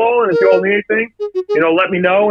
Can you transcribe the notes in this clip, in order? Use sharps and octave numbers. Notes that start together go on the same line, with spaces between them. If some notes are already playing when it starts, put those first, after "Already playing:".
A#4
G#4
F#4
G#4